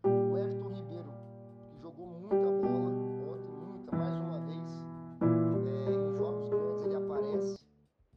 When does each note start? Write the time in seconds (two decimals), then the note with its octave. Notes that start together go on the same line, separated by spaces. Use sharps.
0.04 A#2 G3 G4
2.31 G3 G4
2.63 B2 G3 G4
3.92 E3 E4
5.21 A#2 E3 E4
5.54 G3
5.87 G3
6.18 G#3
6.52 G#3
6.84 G3
7.15 G#3
7.33 G3